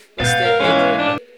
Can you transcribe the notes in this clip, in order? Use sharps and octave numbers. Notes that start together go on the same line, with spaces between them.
G#2 B2 B3 F5 G6 A6
A#4
E3 G#3 C#4
D4